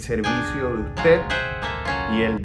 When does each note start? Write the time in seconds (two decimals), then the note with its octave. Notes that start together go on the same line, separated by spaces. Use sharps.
0.24 D4 G#4 G5 G#5
0.97 F#3 G#3 F4
1.30 G#4 C5 E5 F#5 G5
1.62 G#3 A#3 A4 E5
1.85 F#3 C#4 F4